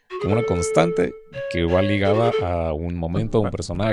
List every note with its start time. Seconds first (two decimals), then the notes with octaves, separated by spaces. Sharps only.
0.10 F#4
0.19 G#4
0.28 A4
1.34 C#5
1.69 C#5
2.05 A4
2.13 F#4
2.22 G#4
2.31 A4